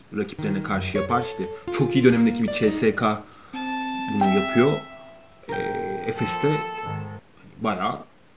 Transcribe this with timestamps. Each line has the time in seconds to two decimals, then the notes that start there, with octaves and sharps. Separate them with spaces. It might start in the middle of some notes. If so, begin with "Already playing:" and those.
0.39 D#3
0.74 F#2
0.96 C#5
1.10 A4
1.68 F4
2.12 A#3
2.48 D5
2.67 D#4
3.54 C4 A5
4.21 E5 G5
5.49 A#1 A#4 G5
6.16 F3 A4
6.83 G#2 D#3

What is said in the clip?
rakiplerine karşı yapar. İşte çok iyi dönemindeki bir CSK bunu yapıyor. E, Efes'te hani bayağı